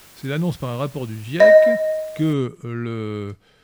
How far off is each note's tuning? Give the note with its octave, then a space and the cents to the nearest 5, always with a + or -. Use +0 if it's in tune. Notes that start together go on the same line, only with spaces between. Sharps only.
D#5 +10